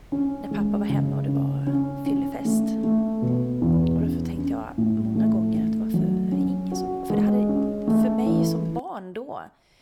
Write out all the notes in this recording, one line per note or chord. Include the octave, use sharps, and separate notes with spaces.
C#4
G#3
C#3
C#4
C#4
C#4
A3
A3
B2
E2
C#4
C#4
A2
A3
A3
F#3
C#4
F#4
G#3
C#4
A3
E3